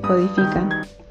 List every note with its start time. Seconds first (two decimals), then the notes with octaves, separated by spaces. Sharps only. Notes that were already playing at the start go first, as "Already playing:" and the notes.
0.03 G2 D#6
0.37 D#3 G3 G6
0.71 G#6